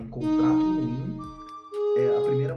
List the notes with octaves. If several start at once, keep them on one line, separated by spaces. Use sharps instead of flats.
D#4
D6
G#4